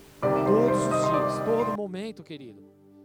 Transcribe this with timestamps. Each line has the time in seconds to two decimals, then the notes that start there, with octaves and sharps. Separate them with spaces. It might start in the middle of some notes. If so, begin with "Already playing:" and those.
0.22 C2 C3 D#3 D5 D6
0.46 C5 C6
0.68 C5 C6
0.91 D#5 D#6
1.04 C6
1.14 D5 D6
1.59 C6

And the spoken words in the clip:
Todos os dias, todo momento, querido.